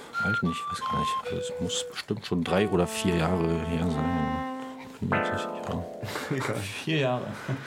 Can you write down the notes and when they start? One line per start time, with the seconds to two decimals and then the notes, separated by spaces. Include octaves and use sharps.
0.14 F6
0.45 D6
0.80 C6
1.24 B4
2.47 F#4
2.81 A3
3.93 C4
5.12 F3 G#3 A3 B3 D4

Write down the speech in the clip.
alten, ich weiß gar nicht. Also es muss bestimmt schon drei oder vier Jahre her sein. Ich bin mir jetzt nicht sicher. Egal. Vier Jahre.